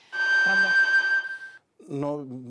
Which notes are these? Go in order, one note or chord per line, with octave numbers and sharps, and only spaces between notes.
G6